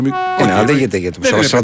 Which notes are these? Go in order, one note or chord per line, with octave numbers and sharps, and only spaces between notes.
F#4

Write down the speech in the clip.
Μην... Είναι, Οκ, αλλά δεν δεν- γίνεται γιατί δεν είναι